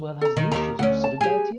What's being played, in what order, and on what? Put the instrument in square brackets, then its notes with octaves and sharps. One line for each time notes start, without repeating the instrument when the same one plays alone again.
[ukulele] A4 A#5
[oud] D#3 [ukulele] D#5
[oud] D#2 D#3 G4 [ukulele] A#5
[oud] D2 C#4 [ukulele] F#5
[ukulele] A5
[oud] G4 G#4 [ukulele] G#5